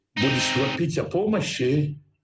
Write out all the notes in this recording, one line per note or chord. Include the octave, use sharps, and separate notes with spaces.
C4 D#4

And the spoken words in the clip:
будешь вопить о помощи,